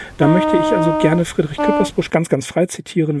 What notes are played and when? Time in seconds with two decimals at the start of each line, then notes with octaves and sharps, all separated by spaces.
0.21 D#4
1.59 D4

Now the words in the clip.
Da möchte ich also gerne Friedrich Küppersbusch ganz, ganz frei zitieren.